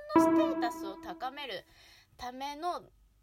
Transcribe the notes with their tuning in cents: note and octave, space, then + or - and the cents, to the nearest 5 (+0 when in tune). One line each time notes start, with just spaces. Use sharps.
E4 -5